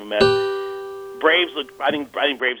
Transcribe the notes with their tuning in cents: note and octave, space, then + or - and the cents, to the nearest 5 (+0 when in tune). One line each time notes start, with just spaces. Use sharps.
G4 +0 B4 +0